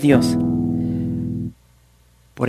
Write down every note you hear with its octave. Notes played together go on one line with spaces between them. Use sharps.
B1 G#2 E3 B3